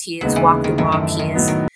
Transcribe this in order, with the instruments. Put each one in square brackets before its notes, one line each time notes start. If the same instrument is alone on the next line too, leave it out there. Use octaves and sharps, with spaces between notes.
[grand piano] D#2 C#3 G#3 B3 D#4 [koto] F#3
[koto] E3
D#3
[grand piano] F#2 E3 A3 E4 [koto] D#3
[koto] D#3
D#3
[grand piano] A2 F#3 B3 D#4
[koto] D#3